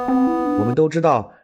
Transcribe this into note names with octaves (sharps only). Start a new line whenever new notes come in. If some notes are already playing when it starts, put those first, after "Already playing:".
Already playing: B3
C4
E4
D4